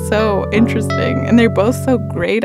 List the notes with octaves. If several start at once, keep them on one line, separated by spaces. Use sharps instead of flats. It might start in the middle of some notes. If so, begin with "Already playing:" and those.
Already playing: E2 D3 F#3 A4 B4
D5
F#2 C#3 F#3
E5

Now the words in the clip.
so interesting and they're both so great